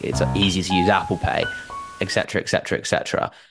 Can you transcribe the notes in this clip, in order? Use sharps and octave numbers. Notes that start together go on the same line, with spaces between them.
C2
G7
G#5
F#6
C#6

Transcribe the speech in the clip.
It's easy to use Apple Pay, etc., etc., etc.